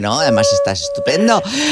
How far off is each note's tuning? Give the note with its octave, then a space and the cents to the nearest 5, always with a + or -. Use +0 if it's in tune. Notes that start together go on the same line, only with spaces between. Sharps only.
C#5 +30
C#5 +35